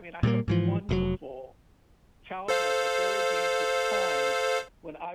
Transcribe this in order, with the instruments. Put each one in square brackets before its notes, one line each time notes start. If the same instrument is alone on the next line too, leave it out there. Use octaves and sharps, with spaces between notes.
[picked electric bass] A#2 G3 A3 A#3
G#2 E3 F3
F1 A#2 F#3
[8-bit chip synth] A4 C5 F5